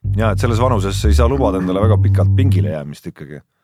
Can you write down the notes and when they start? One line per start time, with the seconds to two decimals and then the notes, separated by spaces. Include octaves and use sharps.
0.04 G1
1.04 D2
1.38 C#4
1.82 G2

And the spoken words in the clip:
ja et selles vanuses ei saa lubada endale väga pikalt pingile jäämist ikkagi.